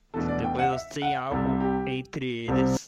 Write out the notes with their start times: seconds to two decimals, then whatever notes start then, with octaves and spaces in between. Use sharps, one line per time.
0.14 E2 B2 A3 D4 A4
0.28 D5
0.44 G5
0.59 F#5
0.73 E5
1.02 F#5
1.30 C2 C3 G3 A4
1.60 G4
2.48 C2 C3 G3 C4 A4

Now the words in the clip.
depois você tem algo entre eles.